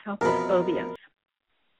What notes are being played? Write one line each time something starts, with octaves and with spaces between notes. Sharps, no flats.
F2 B2 E3 A#4 B5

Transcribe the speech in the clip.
help with phobias?